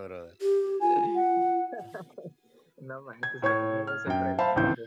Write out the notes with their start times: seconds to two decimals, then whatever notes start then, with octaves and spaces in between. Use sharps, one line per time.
0.41 G4
0.81 F4 G#5
1.16 F#5
3.23 G#6
3.42 A2 C#5 C#6 G#6
3.87 F6
4.07 F#2 G5
4.38 C5 E5 F5 A5 B5
4.56 G#1 C#2 A2 E3 G6